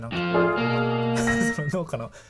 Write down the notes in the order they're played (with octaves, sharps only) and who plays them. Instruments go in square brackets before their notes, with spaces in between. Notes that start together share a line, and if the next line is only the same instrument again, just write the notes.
[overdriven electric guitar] F2 F3
[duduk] F4 [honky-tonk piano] G#4 D5 F6
[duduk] B2 [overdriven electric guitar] A#3
[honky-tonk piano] E6 A#6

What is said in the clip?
なんかこう、まその農家の